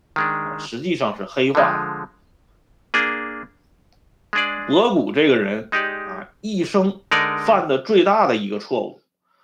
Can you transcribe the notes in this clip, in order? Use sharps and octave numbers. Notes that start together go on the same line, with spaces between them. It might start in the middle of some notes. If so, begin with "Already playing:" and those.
D#3 G#3 D4
D3 F3 G#3
A#3 D4 G#4
G#3 D4 G#4 D5
G#3 D#4 G4 D5
D3 G#3 D#4 A#4 D5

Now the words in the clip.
了，啊，实际上是黑化了。博古这个人啊，一生犯的最大的一个错误，